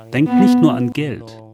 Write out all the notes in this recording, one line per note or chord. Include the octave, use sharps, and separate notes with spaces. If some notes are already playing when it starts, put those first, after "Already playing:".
B3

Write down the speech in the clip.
Denkt nicht nur an Geld.